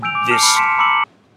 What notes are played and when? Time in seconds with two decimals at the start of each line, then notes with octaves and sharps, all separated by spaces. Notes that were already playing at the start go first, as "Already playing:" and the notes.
0.02 G#5 E6 G6 D7 F7
0.15 D6
0.30 A5 F6 C7 C#7
0.43 B5 C#7
0.55 A5 C6 B6 C#7 D7 E7
0.78 A#5 B5 D6 E6 C#7 F#7